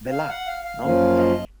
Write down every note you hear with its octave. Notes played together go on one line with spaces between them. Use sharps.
F5
F#5
F5
F5
F#2 F3 A#3 C#4 F4 F5
D#5